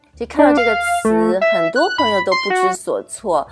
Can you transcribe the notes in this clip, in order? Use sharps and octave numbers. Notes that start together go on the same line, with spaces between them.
D4
F5
A3
E5
F#6
B5
C6
F#4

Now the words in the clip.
就看到这个词，很多朋友都不知所措。